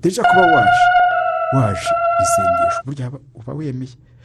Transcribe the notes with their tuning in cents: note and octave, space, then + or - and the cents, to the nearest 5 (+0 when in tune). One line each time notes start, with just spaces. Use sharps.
F5 +45
E5 +15
F5 -45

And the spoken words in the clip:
Deja kuba waje. Waje mu isengesho burya uba wemeye.